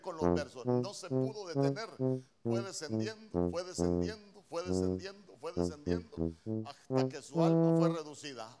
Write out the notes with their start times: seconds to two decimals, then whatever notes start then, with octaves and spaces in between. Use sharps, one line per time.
0.21 F2
0.66 B2
1.11 C3
1.55 C#3
2.00 C3
2.45 A#2
2.90 A2
3.34 F2
3.78 F2
4.67 F#2
5.57 F2
5.86 F2
6.17 E2
6.46 A2
6.91 C3
7.36 E3